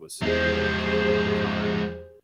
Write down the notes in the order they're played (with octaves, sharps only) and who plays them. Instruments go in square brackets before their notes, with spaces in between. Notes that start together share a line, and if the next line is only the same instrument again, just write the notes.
[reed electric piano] E2 [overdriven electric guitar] F3 G#3 [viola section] G4 G#4 C5